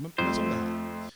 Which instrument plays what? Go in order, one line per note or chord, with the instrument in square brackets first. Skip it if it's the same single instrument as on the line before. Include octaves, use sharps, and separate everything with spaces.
[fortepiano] F2 [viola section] F3 A3 [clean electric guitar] C5